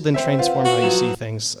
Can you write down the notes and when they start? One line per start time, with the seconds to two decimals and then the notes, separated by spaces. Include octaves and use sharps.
0.14 C4 C5 E5
0.39 F4 B4 F5 F#5
0.65 F#4
0.82 F3 F#3 E7